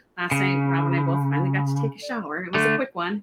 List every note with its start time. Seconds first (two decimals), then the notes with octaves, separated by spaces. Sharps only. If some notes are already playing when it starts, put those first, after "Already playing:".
0.31 C#3
2.54 D3 A3